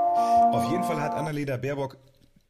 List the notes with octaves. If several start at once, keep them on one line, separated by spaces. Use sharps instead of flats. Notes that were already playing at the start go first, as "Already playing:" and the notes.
Already playing: D4 F4 A#4
A#3
A#3
C5
A4